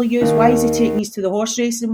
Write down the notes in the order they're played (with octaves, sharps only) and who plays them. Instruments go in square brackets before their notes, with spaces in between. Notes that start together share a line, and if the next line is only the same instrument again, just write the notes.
[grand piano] D#2 D#3